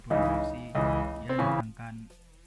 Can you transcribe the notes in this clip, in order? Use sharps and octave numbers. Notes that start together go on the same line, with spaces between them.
C#2 C#3 E3 D#4
C#2 C#3 E3
C4
C#3 E3 C#4